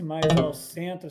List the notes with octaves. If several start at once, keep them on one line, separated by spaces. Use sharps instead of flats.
D#3
E3
C3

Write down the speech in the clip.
mais ao centro,